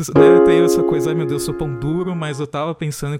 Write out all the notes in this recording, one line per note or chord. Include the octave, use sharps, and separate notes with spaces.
C#4 F4 G#4